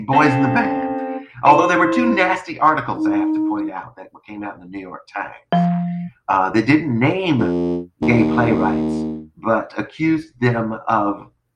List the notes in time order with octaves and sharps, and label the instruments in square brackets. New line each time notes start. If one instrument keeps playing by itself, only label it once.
[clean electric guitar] C4 A4 [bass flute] C#4
[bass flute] E4 [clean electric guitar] C5
[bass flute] E4
D#4
[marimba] F3
[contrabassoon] F2
D#2